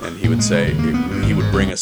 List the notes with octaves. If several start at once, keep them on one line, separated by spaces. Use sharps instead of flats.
A#2
G#3
C#3
D#2
A#3
B3
G2
G#1
G#2
C2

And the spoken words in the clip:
and he would say it, he would bring us